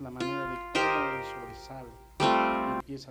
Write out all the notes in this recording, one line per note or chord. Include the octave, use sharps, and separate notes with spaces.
F4
G4 A#4 C5 D#5
G3 A3 C4 F4